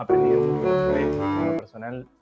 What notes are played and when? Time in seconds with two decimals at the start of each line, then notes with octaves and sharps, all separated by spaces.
0.09 D2 F#4
0.27 D3
0.44 D2
0.62 F#3
0.80 D2
0.97 D3
1.15 G2
1.33 E3